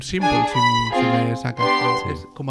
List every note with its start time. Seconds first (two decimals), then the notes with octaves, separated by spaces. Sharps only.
0.21 D4 G#4 G#5
0.56 B5
0.91 C4 F4 G#4
1.60 B3 D4 G4 C6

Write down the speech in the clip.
símbol, si, si me saques, però Sí. és, com